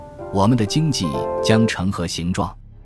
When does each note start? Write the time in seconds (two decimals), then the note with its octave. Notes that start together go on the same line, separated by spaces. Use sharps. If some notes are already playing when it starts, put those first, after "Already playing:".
Already playing: D4
0.19 G3 F4
0.67 G4
1.03 C5
1.13 A3 C4 F4 A4
1.38 G4
1.51 C5